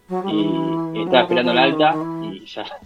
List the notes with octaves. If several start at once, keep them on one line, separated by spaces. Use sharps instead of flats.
F#3
G3
D#3
E3
F#3
F3
F3
F3
E3
D#3
D#3
E3